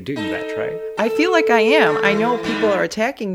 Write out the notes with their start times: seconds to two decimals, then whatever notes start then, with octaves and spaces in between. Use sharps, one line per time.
0.16 D#4 A4
0.97 A4
1.86 A3
2.05 E3
2.43 G2 B3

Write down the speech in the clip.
doing that, right? I feel like I am. I know people are attacking